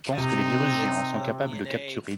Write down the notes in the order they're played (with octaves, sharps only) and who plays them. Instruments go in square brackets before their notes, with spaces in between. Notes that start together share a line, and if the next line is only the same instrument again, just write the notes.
[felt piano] C3 [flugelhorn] C4 [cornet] D#4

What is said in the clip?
pensent que les virus géants sont capables de capturer